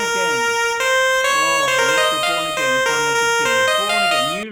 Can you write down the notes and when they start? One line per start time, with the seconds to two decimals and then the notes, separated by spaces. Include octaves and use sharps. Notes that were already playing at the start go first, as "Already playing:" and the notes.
Already playing: A#4
0.80 C5
1.24 C#5
1.68 C5
1.79 A#4
1.88 C5
1.98 D#5
2.23 F5
2.27 D#5
2.57 C5
2.86 A#4
3.16 A#4
3.45 C5
3.68 D#5
3.89 F5
4.11 D#5